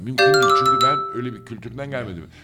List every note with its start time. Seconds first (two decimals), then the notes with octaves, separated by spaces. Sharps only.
0.18 G4 D5 F5 G6
0.34 F6
0.43 D6
0.50 E6
0.66 E6
0.81 E6